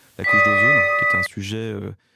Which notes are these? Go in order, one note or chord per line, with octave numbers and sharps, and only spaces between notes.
D5 D#6 B6